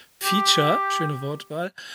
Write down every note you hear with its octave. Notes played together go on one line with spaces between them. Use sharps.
G4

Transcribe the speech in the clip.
Feature, schöne Wortwahl,